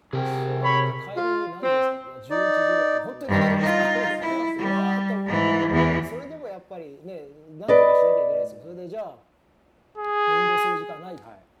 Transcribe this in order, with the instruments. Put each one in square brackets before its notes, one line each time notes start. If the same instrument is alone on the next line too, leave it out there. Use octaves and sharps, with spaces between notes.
[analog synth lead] C3 [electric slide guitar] G#4 A#4 G5
[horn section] C#5 B5
F4
C4
[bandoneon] D#4 D5
[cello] G2 D#3
D#4 F4
E4
G3
G#2 E3
E2 E3
[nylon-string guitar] B4 D5 D#5
[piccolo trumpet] G#4